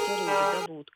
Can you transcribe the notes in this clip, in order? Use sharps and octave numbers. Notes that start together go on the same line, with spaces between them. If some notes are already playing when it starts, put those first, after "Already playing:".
Already playing: G#4 A#4
G3